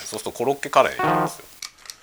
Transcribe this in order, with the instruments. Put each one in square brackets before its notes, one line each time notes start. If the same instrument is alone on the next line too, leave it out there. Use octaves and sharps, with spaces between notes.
[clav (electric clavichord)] F#4
D#3
F3